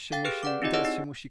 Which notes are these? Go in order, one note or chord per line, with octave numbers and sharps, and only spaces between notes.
A4 F5 G5 A6
G4 G#4 B4 F6 F#6 D7
D5 F#5 D6
C4 D#4 F4 G4 D#5
E4 G#4 C#5 D#5 F#5 E6
D#4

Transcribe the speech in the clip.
się musi, interes się musi